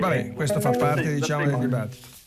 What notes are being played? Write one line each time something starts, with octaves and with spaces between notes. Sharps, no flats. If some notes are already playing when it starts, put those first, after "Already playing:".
B2
G#2
G#3
B3
C3
B2
D3
B2
C3